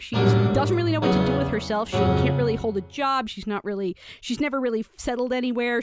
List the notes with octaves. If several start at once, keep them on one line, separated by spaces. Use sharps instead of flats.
F#2 A#2 D3 G3 A#3 D4
A2
G#2
A2
E2 C#3 F#3 B3
F2 G#2 C#3 F#3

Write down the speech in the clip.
She's doesn't really know what to do with herself. She can't really hold a job. She's not really, she's never really settled anywhere.